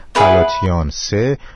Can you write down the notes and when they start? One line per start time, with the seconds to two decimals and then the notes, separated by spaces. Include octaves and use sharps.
0.15 B3 E4 G#4 B4